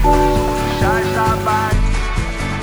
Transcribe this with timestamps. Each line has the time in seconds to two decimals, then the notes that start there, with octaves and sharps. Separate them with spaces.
0.04 D4 F#4 B4 D5 A5
0.83 F#4 C#5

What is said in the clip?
orixás da Bahia.